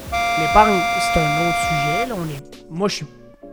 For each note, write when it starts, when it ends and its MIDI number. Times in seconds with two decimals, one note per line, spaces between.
0.13 2.03 77
0.13 2.03 86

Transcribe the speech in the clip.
l'épargne, c'est un autre sujet. Là. On est, moi, je suis